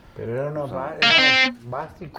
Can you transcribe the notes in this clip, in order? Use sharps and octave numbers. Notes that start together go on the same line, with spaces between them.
A#3
E4
C4